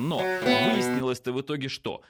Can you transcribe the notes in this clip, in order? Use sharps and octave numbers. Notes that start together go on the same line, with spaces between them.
F#3
A2 B3
B2